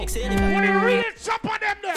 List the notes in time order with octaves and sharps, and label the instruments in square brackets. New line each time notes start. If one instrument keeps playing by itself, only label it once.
[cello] G3 G4